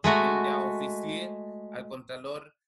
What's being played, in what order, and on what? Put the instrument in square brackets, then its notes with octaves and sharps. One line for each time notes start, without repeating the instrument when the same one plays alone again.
[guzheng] G#3 A3 F#4 A#5